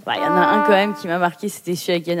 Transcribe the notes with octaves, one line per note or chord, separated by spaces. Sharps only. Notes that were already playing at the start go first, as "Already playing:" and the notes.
D4